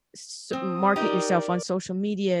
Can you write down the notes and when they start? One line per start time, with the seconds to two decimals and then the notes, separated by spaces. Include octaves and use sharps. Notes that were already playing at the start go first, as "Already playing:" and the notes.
0.53 C4 D#6
0.96 D#4 G4 A#4 D5 A#5